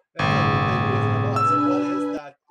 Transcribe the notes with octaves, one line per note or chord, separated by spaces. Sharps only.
G1 A2 C3 G#4
D4 B4 G#5 E6